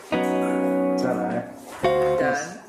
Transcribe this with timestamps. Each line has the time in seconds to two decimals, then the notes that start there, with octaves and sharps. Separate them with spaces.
0.12 F#3 B3 C#4 D#4
1.84 D2 F#4 C5 F5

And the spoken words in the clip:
Dan